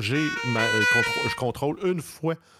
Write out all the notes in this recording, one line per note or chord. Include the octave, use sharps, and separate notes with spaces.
F#4
A#4
B4
B4
A#4